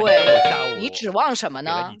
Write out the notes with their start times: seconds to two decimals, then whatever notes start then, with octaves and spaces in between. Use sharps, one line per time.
0.08 D5
0.17 A#4
0.26 D5
0.35 F#5
0.45 A#4